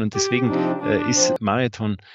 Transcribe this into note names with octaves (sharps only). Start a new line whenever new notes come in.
G4
C3 F3 C4 D4 D#4
D4
F3 C4